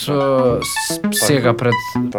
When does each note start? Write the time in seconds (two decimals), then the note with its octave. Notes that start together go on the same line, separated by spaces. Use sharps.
0.20 F#5
0.38 B3
0.50 D2
0.62 C#6
0.76 A5
0.90 E3
1.04 G#3
1.16 A6
1.29 B2
1.44 F3
1.72 B5
1.95 B2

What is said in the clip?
да. с- сега пред Така.